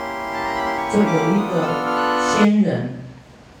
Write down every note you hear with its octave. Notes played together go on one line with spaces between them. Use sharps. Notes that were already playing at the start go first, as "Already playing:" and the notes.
Already playing: A#3 C#4 E4 G4 C6
A5
A#5
B5
C6
C#6
D6
B3 D4 F4 A4 D#6
E6
F6
F6
F#6
F#6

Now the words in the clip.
就有一个仙人